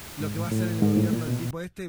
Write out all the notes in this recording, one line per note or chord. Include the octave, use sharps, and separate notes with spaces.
G#2
A2
A2
G#2
A2
A#2
B2